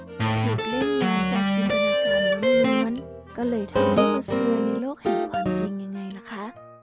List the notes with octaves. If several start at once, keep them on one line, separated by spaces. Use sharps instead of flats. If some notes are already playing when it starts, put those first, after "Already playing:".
A2
A4
G#4
F#3
G3
D5
C5
C4
G2 G#3 C4 C#4 B4 C5
G#3 A#4 D#5
G3 A#3 C4
A3 D#4 F4 G4
F5
D#2 F#3 D#4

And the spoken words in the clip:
ถูกเล่นงานจากจินตนาการล้วนๆ ก็เลยทำให้มาซวยในโลกแห่งความจริงยังไงล่ะคะ